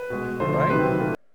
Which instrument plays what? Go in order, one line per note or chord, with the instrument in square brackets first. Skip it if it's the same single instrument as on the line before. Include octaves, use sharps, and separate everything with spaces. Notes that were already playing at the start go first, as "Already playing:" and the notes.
Already playing: [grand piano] B4
B2 G#3
D3 F3 A3 C5
C5
C3 D#3 F#3 A3 B4
A#2 A3